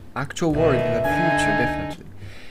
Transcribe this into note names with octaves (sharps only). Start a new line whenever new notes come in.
B2 D#3 E5
D3 D#4 G#5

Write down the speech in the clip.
actual world in the future definitely